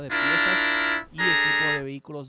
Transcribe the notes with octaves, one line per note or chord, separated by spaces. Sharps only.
D4 E4 F4 A#4
D4 G#4 A4 A#5